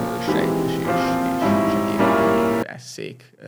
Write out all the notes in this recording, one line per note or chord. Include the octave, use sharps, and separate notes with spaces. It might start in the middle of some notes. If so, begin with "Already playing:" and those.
Already playing: A#2 F3 A#3 C#4
E3 G#3 C4 G4
A#2 F3 C4 F4
G#2 G3 C#4 E4
A#2 G3 A#3 C#4 E4